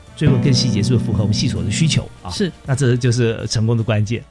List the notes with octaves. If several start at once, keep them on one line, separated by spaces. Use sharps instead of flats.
B2 F#3 A3